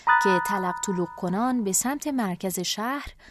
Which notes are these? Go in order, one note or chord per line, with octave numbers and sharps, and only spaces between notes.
A#5 B5 D#6 F#6 A6